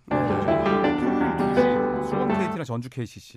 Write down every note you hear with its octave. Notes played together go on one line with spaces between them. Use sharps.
D2 D4
D3 G3
D2 E4
D3 G3 G4
E2 D4 D5
B2 G3
E2
B2 G3
D2 B3 B4
D3 G3
D2
D3 G3
G2 A3 A4